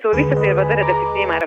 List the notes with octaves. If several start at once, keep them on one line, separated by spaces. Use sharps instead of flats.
D#2 D3 G#3 G#4 B4
B4 D#5
G#5 B5
A#5 D6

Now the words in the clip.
szóval visszatérve az eredeti témára